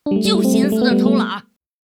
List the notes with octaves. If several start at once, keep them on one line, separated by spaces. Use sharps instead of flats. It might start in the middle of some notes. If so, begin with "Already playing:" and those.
D4
G3
A3
G3
A3
C4
A3
G3
A3
B3
G3
A3